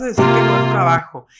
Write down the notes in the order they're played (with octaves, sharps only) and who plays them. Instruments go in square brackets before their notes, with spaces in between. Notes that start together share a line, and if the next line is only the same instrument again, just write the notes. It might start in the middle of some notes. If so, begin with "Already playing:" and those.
[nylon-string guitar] C3 G4 [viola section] A#3 F4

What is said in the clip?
a decir que no al trabajo?